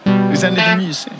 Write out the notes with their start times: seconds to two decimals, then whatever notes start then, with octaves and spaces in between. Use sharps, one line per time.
0.06 B2 G3
0.58 A3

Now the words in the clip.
Visst är den lite mysig?